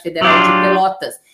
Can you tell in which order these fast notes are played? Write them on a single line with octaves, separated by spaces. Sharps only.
F#3 G4 D4 F4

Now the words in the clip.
Federal de Pelotas,